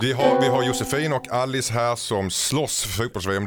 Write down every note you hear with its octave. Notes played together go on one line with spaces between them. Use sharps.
B3 C4 F#4